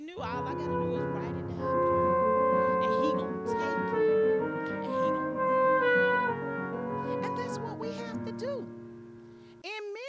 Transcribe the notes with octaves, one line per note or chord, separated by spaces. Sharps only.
F2 B4
C#3
F3
F2
F2
C#3
F3
F2
F2
C#3 C5
F3
F2
F#3
A3
C#4
F#3
F#3
A3
C#4
F#3
F#3
A3 A#4
C#4
F#3
D#3 A4
G3
C4
D#3 A#4
D#3
G3
C4 C5
D#3
D#3
G3 C5
C4
D#3
C#4 B4
F#3
A#3
C#3 A#4
C#4
F#3
A#3 B4
C#3
C#4
F#3
A#3
C#3
D#4
G3
A#3
A#2